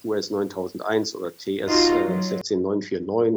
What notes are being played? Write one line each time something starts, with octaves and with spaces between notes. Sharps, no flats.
D#4 F4 F#4
F#3